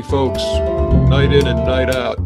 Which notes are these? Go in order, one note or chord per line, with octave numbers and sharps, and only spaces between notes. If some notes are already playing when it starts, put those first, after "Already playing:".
Already playing: D4
G3
A3
G3
G3
F3
G3
D2 C3 F3 C4 F4
D4
A#3
A3
G3
G3
A3